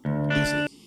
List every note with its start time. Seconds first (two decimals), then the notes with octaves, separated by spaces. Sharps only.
0.05 D2
0.30 D4